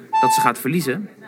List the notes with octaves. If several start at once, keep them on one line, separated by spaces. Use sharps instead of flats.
A5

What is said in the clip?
dat ze gaat verliezen.